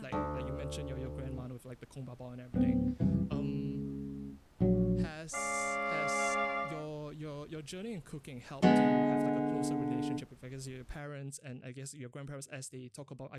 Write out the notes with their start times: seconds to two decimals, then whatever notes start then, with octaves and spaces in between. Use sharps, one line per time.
0.12 D2
2.54 D1 B3 C4
3.00 F#1 C2 E3
3.31 C#2
4.60 A#1 F#3
5.33 G#3 C#4 D5 F5
8.62 D3 G#3 B3